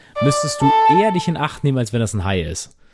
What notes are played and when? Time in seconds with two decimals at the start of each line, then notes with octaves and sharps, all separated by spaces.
0.16 D5
0.62 A4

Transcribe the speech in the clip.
müsstest du eher dich in Acht nehmen, als wenn das ein Hai ist.